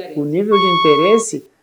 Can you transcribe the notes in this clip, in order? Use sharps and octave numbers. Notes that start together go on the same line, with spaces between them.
C#6